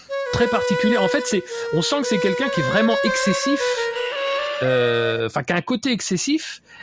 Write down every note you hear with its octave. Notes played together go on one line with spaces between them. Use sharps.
C#5
B4
A#4
B4
C#5
C5
C#5
C#5
C5
C#5
C#5
B4
A#4
B4
D5
C#5
D5
F5
D#5